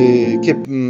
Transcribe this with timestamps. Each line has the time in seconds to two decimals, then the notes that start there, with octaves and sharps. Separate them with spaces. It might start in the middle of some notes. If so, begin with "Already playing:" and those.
Already playing: A#2 F3 A3 C#4 A5
0.20 A#2 F3 A3 C#4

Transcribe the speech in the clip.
که